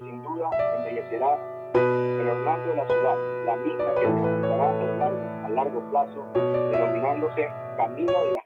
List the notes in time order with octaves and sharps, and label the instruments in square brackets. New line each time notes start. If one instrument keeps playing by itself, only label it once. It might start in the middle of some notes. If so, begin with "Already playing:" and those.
Already playing: [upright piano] B2
E5
D5
B2 B4
B4
D5
C#5
B4
A2 E3 A4
B4
C#5
A4
B4
D5
B2 C#5
D5
E5
C#5